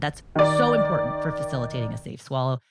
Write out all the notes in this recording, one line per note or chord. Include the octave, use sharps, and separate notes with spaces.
D#3 D5